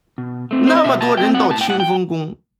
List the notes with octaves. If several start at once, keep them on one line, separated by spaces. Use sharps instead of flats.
B2
A3 C4
C5
D#5
B2 E5
A5
A3 C4 G5
F#5
A2 A5
G5
F#5
G5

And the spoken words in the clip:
那么多人到清风宫，